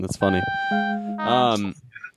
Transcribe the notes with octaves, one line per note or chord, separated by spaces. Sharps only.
G5
G#3 F5
D#4